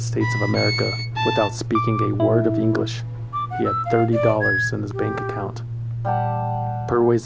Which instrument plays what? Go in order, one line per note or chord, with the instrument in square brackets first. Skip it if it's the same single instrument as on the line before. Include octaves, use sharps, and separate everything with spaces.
[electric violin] B5
C#7
A5
[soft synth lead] D6
E4
[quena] D6
F#5
E6
F5
D5
G#6
G4
[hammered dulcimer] G3 G4 F#5 A5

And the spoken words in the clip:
States of America without speaking a word of English. He had $30 in his bank account. Perwaiz